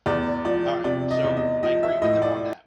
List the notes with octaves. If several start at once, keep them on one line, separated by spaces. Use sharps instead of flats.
E2 D5
F3 D5
C3 D5
D#5
E2
D#5
F3 D#5
E5
A2 D#5
D5